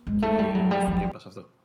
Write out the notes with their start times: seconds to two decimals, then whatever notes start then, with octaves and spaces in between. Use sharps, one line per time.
0.07 G#3
0.22 A3
0.39 G3
0.55 F#3
0.71 G3
0.87 F3